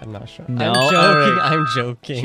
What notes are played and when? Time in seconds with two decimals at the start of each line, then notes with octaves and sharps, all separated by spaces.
0.74 G#6
0.82 E7
0.89 E6
0.96 D#6
1.03 G6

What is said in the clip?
I'm not sure. No, I'm joking. Eric. I'm joking.